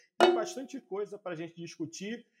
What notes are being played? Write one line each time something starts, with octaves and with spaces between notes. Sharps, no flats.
F4 F#4